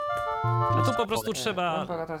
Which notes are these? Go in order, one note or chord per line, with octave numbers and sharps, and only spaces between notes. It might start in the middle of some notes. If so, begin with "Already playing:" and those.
Already playing: D5
F5
A4
A#2 F4
D5
A2
F5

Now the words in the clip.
A tu po prostu trzeba